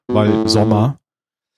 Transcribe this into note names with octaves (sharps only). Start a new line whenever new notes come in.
B2
A2
A2